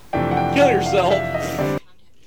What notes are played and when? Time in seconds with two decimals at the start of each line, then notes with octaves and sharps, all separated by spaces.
0.13 F2 C3 E3 A3 D4 G5
0.31 F#5
0.37 G5
0.61 F#5
0.86 F5
1.10 E5
1.34 D#5
1.58 D3 G3 C4 D5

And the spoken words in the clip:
Kill yourself.